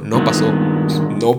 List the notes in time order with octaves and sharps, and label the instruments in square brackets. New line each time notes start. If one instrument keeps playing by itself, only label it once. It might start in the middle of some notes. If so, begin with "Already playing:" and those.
[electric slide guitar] G2 A#2 D#3 G#3 B3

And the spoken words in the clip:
no pasó, no